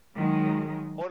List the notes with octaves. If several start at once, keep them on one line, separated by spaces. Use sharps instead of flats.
D#3 F#3 G#3